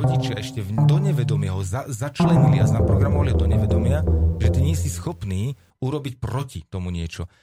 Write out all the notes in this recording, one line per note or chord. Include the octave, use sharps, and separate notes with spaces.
C3
D3
F3
E3
C3
D3
A2
F2
G2
F2
F2
E2
A2
F2
E2
F2
E2
F2